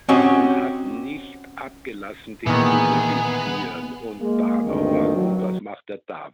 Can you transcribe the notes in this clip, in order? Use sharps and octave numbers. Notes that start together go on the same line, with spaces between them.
C4 C#4 F#4 G4 D#5
A#2 D#3 E3 B3 G#4
G#3 A#3 G#4
D2 G2 A#2 D#3 C4 D#5
F#3